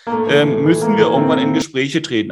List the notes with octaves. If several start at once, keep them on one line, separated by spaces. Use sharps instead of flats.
A#3
A2 A3
E3
A2
E3
A2 A#3
E3
A2 C4
E3